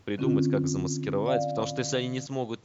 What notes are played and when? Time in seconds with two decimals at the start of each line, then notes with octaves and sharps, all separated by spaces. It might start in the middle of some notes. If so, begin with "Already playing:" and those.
0.18 D3 C4 C#4 F4
1.26 D5 F5